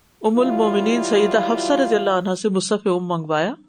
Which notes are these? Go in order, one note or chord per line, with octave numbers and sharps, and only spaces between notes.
E3 F#3 G3 E4 F4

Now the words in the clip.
ام المومنین سعیدہ حفصہ رضی اللہ عنہ سے مصف ام منگوایا